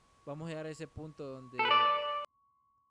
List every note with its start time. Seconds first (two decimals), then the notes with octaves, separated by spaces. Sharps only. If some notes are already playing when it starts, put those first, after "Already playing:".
1.59 A4
1.65 B4
1.71 D5